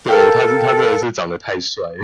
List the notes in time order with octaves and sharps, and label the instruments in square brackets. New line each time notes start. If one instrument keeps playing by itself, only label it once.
[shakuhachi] A4 [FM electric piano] A#4 F5 G5